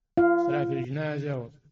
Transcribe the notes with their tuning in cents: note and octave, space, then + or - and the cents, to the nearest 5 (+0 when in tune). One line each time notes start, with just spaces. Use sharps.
F4 -35 F5 +0